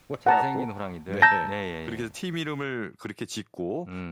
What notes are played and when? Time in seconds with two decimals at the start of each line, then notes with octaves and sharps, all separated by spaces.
0.26 F#5 A5 A#5
1.22 A5 A#5 E6 G6 A#6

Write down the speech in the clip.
잘생긴 호랑이들. 네. 네, 예, 예. 그렇게 해서 팀 이름 을 그렇게 짓고 음.